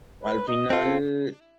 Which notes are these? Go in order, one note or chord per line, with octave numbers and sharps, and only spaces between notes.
B4
D#5
C4 F4 A4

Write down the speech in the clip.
al final